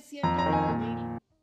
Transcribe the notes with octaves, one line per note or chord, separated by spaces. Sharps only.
F2 A#5
A#5
D#3
G#5
A#2